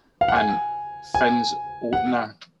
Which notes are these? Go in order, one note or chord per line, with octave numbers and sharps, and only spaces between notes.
F5
F#5
G#5
G#5
F#5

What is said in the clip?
And Finn's opener